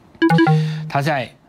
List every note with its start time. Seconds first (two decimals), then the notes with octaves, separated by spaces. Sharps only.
0.22 E4
0.30 E3
0.38 E4
0.47 D#3